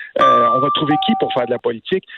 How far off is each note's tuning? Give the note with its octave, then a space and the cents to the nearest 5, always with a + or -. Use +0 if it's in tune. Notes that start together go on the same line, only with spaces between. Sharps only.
D6 +5
G5 -30